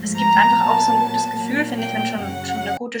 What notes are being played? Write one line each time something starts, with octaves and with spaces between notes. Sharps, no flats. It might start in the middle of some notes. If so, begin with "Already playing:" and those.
Already playing: G#2 F3 A3
A#5
A#2 F#3 B3 A5
A#2 F#3 A#3
G5
F#2 C#3 F#3 F#5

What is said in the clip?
Es gibt einfach auch so ein gutes Gefühl, finde ich, wenn schon, schon eine gute